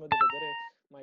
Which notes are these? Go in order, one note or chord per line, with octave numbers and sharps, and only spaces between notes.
A5
E6
A#5